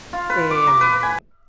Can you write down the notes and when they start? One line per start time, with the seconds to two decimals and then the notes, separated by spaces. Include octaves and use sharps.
0.13 F4
0.30 B4
0.50 D6
0.67 A#5
0.81 B4
1.03 G#5